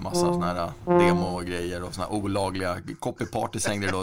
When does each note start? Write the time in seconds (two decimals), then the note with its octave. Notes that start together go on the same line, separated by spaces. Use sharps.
0.12 F3
0.88 F3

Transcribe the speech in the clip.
massa sådana här demo-grejer och sådana här olagliga copypartys hängde det då.